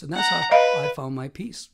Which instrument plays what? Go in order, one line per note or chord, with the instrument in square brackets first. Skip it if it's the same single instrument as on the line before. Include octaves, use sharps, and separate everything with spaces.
[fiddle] F#5 A#5
[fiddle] B4 [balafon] D#5 F5 B5